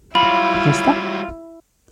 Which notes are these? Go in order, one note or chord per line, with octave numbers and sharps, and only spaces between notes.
F#3 G3 E4 F4 B5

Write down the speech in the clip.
y ya está.